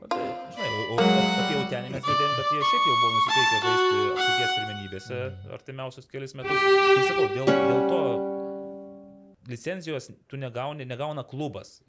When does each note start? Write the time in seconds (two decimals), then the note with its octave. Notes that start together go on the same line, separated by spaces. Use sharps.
0.11 C4 F4
0.55 D5 B5
0.98 F#3 G#3 A#3 F#4 F#5
1.38 G3
2.04 D5
2.61 C#6
3.28 A5
3.64 F#4
4.16 F#5
6.46 G4
7.47 G3 C#4 F#5